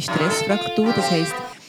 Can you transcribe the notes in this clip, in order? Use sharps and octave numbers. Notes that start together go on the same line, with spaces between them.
F#2 D#3
A4
F4
G2 G4
C4 G4
B3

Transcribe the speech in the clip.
Stressfraktur, das heisst,